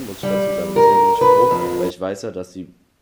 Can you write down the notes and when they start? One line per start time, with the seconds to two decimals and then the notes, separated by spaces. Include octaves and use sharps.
0.23 G3
0.76 A#4
1.21 B4
1.51 F2